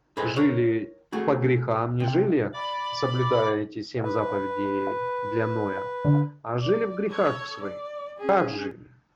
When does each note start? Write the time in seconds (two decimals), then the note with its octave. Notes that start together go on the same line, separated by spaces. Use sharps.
0.17 E4 G#4 A4 B4 C5 D#5
0.36 A#4 C#5
1.12 A3 F#4 G#4
2.00 C3
2.53 D5 B5 D6
4.03 B4
6.05 D3
6.61 D5
7.08 A4 C#5
7.62 D5
8.18 C#4 G#4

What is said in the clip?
жили по грехам, не жили, соблюдая эти семь заповедей для Ноя, а жили в грехах своих. Как жили?